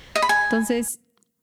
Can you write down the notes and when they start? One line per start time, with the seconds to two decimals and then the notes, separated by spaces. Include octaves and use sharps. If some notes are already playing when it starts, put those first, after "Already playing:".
0.15 D#5
0.22 B5
0.29 G#5